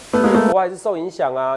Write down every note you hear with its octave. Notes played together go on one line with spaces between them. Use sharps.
A3 B3
G#3 A#3
A3